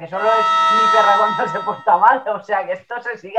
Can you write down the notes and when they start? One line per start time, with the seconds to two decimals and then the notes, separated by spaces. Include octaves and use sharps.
0.17 E5 A#5